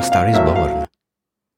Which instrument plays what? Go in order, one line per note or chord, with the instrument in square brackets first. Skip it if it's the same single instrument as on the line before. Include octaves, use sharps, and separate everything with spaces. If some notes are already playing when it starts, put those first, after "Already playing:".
Already playing: [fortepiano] C3 F3 A#3 F5
F5
A2 F#3 A#3 E5
F5